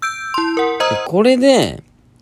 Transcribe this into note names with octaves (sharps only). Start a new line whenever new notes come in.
E6 G6 D7
E4 C6
A#4 F#5
C5 D#5 A#5 D#6 E6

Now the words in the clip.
で、これで、